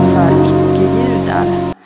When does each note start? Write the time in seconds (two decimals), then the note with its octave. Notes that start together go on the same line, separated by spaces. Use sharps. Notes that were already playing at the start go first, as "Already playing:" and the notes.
Already playing: F#1 F#2 C#3 F#3 F4
0.30 D#4 F#4
1.35 F4